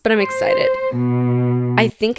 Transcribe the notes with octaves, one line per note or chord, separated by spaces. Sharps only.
C5
B2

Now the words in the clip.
but I'm excited. I think